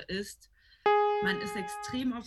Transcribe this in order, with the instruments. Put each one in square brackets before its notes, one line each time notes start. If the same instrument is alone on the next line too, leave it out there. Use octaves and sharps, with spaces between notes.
[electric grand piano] G#4